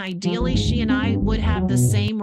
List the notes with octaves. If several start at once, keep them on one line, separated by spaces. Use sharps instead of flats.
F3
A1
G#2
D2
C4
G2
G#1
E2
F#3
B2
G#2